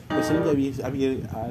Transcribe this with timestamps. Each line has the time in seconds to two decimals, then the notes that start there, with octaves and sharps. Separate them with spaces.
0.10 F2 D#4
0.29 D#3 G3